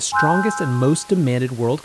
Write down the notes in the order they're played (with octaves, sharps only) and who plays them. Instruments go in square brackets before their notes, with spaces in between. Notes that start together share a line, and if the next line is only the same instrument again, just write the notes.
[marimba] G#5 C6 E6 F#6 G6